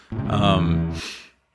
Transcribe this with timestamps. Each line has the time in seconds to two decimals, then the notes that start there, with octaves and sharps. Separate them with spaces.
0.12 A2
0.19 C3
0.25 G2
0.32 C#3
0.38 E2